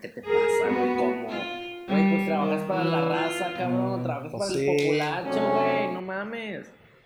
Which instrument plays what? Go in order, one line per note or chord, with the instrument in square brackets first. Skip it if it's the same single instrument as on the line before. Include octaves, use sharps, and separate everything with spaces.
[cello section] G#4 A#4
B3 F#4
[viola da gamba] F4
G3
D#3
E3
F4
B2
[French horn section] F2 C3 F#3 A3 C#4 D4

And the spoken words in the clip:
¿Qué te pasa, güey? ¿Cómo? Güey, pues trabajas para la raza, cabrón. Trabajas Pues para sí. el populacho, güey. No mames.